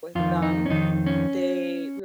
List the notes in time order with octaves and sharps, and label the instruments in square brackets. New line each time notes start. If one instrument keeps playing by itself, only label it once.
[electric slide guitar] F2 D#3 F4
D#4
C#4
F2 D#3 D#4
C#4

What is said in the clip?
with them they we